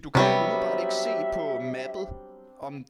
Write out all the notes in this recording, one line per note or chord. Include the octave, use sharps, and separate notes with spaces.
C3 F#3 G3 B3 C4 D4 E5 E6